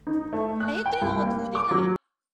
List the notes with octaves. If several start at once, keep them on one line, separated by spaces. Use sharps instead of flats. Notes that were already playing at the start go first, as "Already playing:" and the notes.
D#4
A3
F#6
G5
C2
A#3
D6
F#3